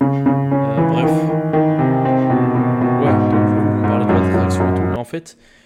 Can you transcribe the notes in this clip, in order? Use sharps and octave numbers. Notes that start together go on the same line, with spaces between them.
C#3
C#3
C#4
E3
D#3
D#3
D#3
C3
C4
B2
B2
B2
G#2
G#2
G#2
G#2
F#2
F#2
F#2